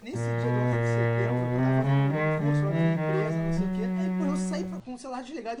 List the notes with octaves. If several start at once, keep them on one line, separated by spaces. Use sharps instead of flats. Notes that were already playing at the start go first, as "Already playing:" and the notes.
A#2
B2
A#2
B2
C3
C#3
D#3
D3
E3
D#3
E3
F#3